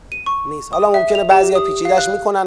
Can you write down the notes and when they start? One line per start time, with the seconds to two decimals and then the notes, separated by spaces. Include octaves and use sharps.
0.12 D#7
0.26 C#6
0.73 D#6
0.94 E5
1.15 F7
1.31 G4
1.55 D#6
1.85 F5
1.98 F#6